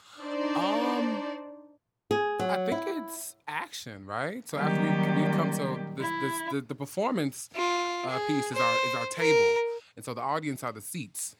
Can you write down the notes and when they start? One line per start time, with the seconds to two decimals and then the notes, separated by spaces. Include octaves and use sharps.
0.19 D4 D#4 C5 D5
2.11 G#4
2.39 F#3
2.72 E4
4.54 D#3 F#3 G3 A#3 C#4 G4
5.99 E4
7.55 F4
8.10 G#4
8.54 C5
9.18 A#4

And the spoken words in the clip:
Um, I think it's action, right? So after we've we've come, so this this the, the performance uh, piece is our is our table, and so the audience are the seats.